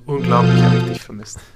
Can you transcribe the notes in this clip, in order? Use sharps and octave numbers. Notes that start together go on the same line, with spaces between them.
B2 F3 A4 F5 D#6 G6